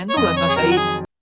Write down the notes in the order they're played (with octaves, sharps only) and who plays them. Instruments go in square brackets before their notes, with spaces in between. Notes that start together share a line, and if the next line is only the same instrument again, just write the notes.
[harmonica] C#5
[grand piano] F2 [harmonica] D#5
[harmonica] C#5
G#4
[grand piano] D#3 F#3 [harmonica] A#4
[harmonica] F#4
G#4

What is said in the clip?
en duda. Entonces ahí